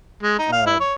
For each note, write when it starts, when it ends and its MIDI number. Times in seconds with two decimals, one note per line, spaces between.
0.23 0.34 56
0.38 0.50 63
0.52 0.63 77
0.66 0.77 64
0.80 0.94 73